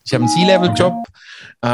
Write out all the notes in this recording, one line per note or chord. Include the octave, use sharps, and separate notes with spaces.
D#4
G#5
A#3
D#5
D#4 F5
A#3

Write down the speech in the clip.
Ich habe einen C-Level-Job, okay.